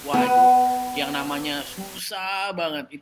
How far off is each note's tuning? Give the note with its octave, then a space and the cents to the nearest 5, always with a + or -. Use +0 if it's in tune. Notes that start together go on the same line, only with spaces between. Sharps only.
B3 +25 B4 +0